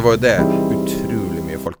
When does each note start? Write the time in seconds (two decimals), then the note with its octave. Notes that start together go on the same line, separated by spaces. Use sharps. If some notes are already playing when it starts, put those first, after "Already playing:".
Already playing: C2 A#2 F3 A#3
0.38 E3 G3 C4 D#4 G#4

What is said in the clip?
det var jo det utrolig mye folk